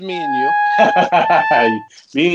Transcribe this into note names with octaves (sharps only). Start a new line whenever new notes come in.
G#5
A5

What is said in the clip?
me and you me